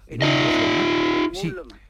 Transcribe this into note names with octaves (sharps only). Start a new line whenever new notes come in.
D#4 F4 D#5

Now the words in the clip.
En, el muslo, ¿no? en el muslo